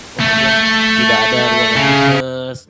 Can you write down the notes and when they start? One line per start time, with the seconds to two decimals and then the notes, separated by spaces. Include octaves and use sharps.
0.21 A3
1.76 C#3